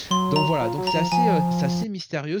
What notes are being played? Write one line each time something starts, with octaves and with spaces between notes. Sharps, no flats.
F#3 C6
A#5
F3
F#3
A#5
F3
F3 G#5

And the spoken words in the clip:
Donc voilà, donc c'est assez, euh, c'est assez mystérieux.